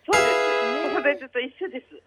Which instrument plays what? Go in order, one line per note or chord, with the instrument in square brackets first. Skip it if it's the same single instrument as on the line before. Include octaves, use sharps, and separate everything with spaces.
[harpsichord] E4 F5 [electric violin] G#4 E5 [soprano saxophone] B4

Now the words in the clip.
そうです。ね、子育てと一緒です。